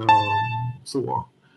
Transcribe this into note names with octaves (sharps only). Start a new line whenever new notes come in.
A5